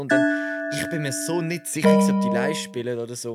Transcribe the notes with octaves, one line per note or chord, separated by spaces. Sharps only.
D4 E5 F#6 G#6 A6
G3 A#4 D#5 B5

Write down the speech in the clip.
Und dann, ich bin mir so nicht sicher, ob die live spielen oder so.